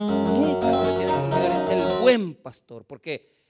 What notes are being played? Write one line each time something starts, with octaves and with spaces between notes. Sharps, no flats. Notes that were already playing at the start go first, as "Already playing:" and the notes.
Already playing: G#3
F#2
F#2
F#2
F#2 A#3
C4
F#2
C#4
F#2
D#4
C#3
F#2 D#4
F4
F#2
D#4
F#2
C#4
F#2
C4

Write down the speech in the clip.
nunca se le tiene que olvidar, es el buen pastor, porque